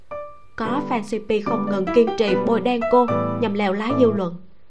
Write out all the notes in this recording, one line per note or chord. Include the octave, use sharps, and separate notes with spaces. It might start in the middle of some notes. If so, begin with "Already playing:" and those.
D5 D6
D3 G3 B3 B4 B5
D3 G3 B3 D5 D6
D5
E4 E5
G4 G5
B2 G3 B3 B4 B5
E5 E6
A2 E3 G3 B3 D5 D6
A2 E3 A3 D5 D6